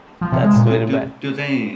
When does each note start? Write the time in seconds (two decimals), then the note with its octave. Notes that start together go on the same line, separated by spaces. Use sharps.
0.21 F3
0.32 C3
0.43 G#3
0.54 A#2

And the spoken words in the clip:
द्याट्स भेरी ब्याड त्यो चाहिँ